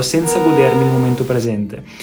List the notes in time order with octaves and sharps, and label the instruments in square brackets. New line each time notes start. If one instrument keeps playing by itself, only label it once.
[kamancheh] B3 A#4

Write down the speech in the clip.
senza godermi il momento presente.